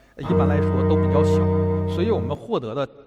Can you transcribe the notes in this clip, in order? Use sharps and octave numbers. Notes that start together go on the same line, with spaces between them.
F#2 D#3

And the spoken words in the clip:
一般来说都比较小，所以我们获得的